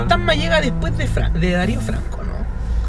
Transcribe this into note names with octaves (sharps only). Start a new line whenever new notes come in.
F#3
A2 G3
E3
F3
E3
A2
A2 A3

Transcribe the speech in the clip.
fantasma llega después de, Fra- de Darío Franco, ¿no?